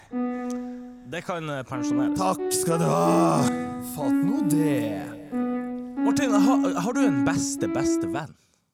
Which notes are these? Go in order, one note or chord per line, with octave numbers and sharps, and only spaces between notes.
B3
D4
F#4
G#4
E4
B3
C#4
D4
B3
C#4
C#4
C#4
E4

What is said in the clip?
Det kan eh, pensjoneres. Takk skal du ha! Fatt nå det. Martin, har, har du en beste, beste venn?